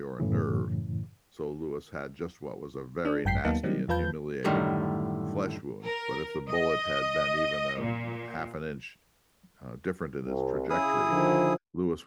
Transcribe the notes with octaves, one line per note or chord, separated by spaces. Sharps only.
F#2 A2 C#3 E3
D4
G#1 F#2 G5 G6 B6 C7
D#2 F#3 A#3 B3 D#4 A5
D#3 F#3 G3 A#3 C4 D#4
E2 F3 F4 B4 A5 G6
F#2 A2 D3 D#3 G3 A3
A#4
D#5
A#2
C2
C#3 E4 G#4 D#6
D3 D#3 F3